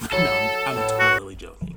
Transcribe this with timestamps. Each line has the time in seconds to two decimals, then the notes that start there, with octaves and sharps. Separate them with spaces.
0.12 F#3 E4 F#4 A4
0.76 A2 B3
0.99 F#4